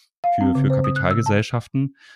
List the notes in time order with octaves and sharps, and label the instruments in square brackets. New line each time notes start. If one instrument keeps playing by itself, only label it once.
[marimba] F5
C4
C#3
C5
D#6
F#6
E6
A5